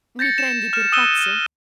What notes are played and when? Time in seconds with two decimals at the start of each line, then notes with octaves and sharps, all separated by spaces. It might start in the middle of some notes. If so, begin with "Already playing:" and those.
0.19 G6 A6 A#6 C#7
0.38 E7
0.73 F6 E7
0.92 D#6 E6 F#6 D#7 E7 G7
1.16 G7